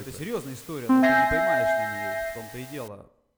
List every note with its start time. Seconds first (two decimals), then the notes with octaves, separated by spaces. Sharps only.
0.89 C4
1.02 E5 G#5 G6 A#6 C7